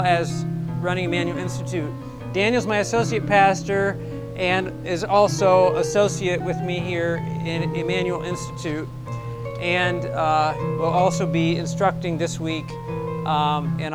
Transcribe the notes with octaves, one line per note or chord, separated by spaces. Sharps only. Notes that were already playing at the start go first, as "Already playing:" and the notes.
Already playing: C3 E3
F4
D#4
B2
D4
C#4
C4
C#4
B2
C4
B3
A#2 B3
C#4
F4
C3 E3 E4
D#4
D4
C#4
A#2
C#4
B2 D#4
C3 D#3 E4
A#4
A4
G#4
G4
C3 E3
F#4
G4
A2 E3
A4
C3 D#3 A#4
B4
C5
B2 C5
A#2 C5
C#5
B2 C#5
A#4
B4
C3 E3 C5
C5
C#5 D5
B2
B2
C5
A#4
A2 E3 B4
C5
C3 E3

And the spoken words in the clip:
as running Emmanuel Institute. Daniel's my associate pastor and is also associate with me here in Emmanuel Institute, and uh, will also be instructing this week. Um, and